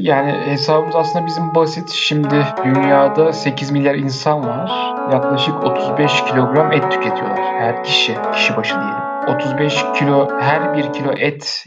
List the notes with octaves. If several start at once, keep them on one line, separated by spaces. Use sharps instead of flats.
G#4
A4
G#4
G#4
G#3
A3
F#3
F#3
G#3
A3
B3
C#4
C#4
F#3
G#3
A3
B3
A3
F#3
F#3
F#3
F#3
G#3
A3
G#3
A3
C#4
D4
C#4
A3
B3
C#4
D4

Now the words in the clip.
yani hesabımız aslında bizim basit. Şimdi dünyada 8 milyar insan var. Yaklaşık 35 kilogram et tüketiyorlar her kişi, kişi başı diyelim. 35 kilo her bir kilo et